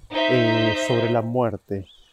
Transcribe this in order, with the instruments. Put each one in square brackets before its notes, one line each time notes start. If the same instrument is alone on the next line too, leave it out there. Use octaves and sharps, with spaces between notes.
[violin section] D#4 C5 E5 G6 B6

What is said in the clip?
eh, sobre la muerte.